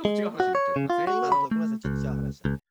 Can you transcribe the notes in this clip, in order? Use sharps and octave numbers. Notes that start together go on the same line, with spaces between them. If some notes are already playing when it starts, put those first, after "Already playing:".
G#3
F#4
C#5
C#3
F4
F#4
B5
A3
C#2
C#2